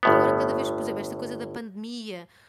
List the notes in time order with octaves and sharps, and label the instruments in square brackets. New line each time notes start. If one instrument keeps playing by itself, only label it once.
[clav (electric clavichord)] G1 A2 B3